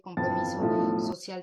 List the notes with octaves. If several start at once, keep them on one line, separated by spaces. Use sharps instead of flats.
G1 F2 E3 A5 A6
B1 A2 F3 A3